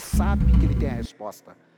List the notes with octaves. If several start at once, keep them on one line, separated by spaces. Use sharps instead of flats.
C#2
B1
A1
A#3